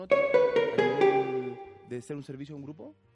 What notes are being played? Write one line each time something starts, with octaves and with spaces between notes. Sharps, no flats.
C#5
B4
A#4
G#4
G4